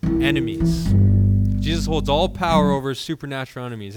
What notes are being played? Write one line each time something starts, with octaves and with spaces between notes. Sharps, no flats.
D#3 E4
E3
G1 G3
C#3 F#3